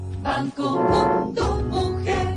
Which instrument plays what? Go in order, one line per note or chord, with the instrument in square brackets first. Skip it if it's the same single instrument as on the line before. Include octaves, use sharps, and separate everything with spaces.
[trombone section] G#1 F#3 F4 A4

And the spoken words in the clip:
Banco Mundo Mujer.